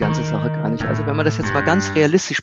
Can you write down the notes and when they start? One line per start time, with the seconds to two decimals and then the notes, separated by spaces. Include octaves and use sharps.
0.02 D#3
0.80 A2
1.43 G2